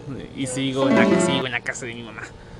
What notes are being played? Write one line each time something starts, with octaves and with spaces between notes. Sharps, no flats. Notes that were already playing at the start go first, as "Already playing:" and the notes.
C#4
A3
G3
F3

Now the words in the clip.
Y sigo en la, sigo en la casa de mi mamá.